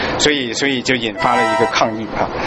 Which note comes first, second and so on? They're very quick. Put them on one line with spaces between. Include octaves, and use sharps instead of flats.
E5 B5 G5 A#5 E6